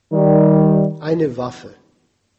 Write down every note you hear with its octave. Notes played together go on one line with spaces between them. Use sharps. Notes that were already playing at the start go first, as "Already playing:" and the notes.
D#3 G3